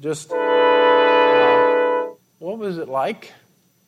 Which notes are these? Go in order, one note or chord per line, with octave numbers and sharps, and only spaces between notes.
G#3 D4 E4 A4 B4